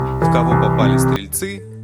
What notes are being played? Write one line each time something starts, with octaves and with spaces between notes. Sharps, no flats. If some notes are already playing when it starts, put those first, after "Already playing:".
Already playing: C2
E3
C2
C3